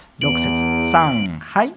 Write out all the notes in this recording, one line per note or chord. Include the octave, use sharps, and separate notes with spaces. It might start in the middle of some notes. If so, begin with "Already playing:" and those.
E2 D7 F#7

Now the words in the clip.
6節。3はい。